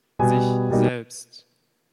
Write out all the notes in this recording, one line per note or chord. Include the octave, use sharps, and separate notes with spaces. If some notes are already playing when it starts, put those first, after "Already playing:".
B2 G3 B3 G#5
B2 G3 A#3 D#4